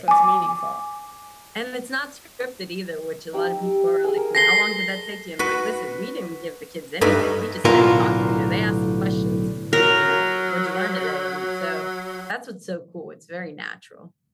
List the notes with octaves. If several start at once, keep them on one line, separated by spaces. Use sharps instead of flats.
G#5 D6
D#4 G4 E6
G#4 E6
A#4
G#4 A4 C5 A#6 C7 G7
F#4 B4
G2 A3 D#4 B4
B1 A2 D3 F4 A#4
F#3 A#4